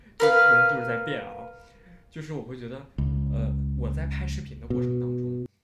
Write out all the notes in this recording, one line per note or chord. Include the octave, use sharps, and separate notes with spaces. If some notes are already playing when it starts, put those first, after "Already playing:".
A#4 B4 F5
C#2
B2